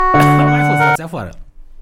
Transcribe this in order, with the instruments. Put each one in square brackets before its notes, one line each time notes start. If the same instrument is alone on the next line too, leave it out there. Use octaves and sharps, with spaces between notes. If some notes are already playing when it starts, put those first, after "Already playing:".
Already playing: [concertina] F#4
[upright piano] D3 [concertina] F#5
[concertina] F#5
A#4